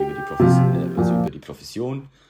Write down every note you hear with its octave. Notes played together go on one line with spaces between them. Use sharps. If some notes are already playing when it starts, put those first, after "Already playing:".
Already playing: G4
C3 F3
A#2 F3